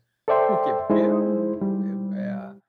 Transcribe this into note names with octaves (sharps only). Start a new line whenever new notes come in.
A4 C5 D5 E5 G5 C6
G#3 D#4 E4 C5
G3